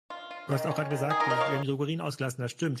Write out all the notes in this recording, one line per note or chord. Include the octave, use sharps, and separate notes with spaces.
F4
F4
D#3
C#4
D#3
D#4 G#4
F4 A#4
F3 A#4 D#5
C#5 F5